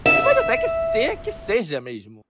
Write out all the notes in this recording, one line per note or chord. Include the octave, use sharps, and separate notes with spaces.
E5